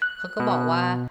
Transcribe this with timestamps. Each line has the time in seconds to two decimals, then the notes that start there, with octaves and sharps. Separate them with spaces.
0.02 F#6
0.40 B2